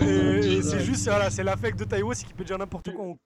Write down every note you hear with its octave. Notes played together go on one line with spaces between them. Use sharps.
A#1 G2 F3 D4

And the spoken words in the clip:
Et, c'est juste, voilà, c'est l'affect de Taïwo, c'est qu'il peut dire n'importe quoi, on